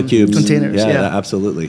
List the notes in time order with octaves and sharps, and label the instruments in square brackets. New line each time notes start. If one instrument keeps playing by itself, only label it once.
[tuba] G#2